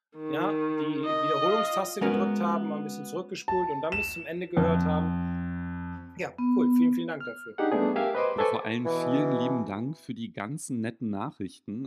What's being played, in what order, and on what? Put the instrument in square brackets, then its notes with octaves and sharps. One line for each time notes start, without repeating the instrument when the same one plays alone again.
[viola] D#3
[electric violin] D#5
[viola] F4
[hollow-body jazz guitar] G#3 B3 C#4 F#4 A#4
[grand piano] A5
E7
F2
[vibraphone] B3
[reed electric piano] F6
D4 D#4 G4 G#4 F#5
G3 A3 B3 D4 G#4
G4 A#4 E5 F5 G5 G#5
B4 C5 D#5 B5 C6 D6
A4 B4 C5 G#5 C#6 D6
[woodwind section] B2 E3